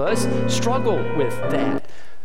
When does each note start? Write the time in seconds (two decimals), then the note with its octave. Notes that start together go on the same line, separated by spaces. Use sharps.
0.06 A#2 G3 C4 B4
0.75 B4
0.97 A#4
1.20 B4
1.43 C3 E3 G#3 C#4 D5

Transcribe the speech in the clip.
us struggle with that.